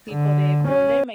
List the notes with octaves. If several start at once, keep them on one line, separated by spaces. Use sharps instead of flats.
D3
C#4